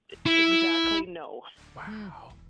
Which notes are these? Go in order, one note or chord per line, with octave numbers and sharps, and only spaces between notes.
E4